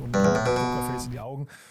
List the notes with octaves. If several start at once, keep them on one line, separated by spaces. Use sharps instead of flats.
G2
E2
A2
B2
B2